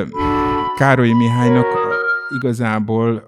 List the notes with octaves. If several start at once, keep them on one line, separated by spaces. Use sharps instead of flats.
D4 F#4 A4 B5
B5
F#4 A#4 C#5
D#6
F6
F6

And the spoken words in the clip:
Károly Mihálynak igazából